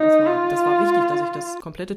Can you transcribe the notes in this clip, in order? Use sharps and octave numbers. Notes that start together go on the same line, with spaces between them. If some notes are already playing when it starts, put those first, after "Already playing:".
Already playing: D#4
F4